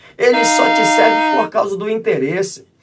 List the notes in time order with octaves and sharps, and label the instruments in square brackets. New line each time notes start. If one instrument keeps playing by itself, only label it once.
[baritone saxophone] D#4 [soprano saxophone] F5